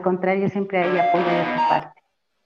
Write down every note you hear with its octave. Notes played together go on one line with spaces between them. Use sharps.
D3
F5
F#2 E3
B3 D#4
B2
G#5 A#5